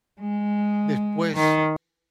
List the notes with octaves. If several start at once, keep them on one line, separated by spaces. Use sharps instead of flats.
G#3
D#3